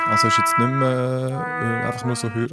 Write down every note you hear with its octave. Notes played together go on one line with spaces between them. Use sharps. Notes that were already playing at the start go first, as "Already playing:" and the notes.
Already playing: E4
B3
A#3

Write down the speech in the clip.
Also ist jetzt nicht mehr äh, einfach nur so höher.